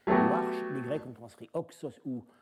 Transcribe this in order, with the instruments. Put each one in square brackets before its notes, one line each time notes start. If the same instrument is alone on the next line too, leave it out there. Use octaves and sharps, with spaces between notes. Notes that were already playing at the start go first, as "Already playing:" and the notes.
[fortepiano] F#3 A3 B3 F#4 G4